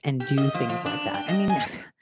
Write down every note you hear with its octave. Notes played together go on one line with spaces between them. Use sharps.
G4
D#5
F3
F3
D4
G5
D#5
G#5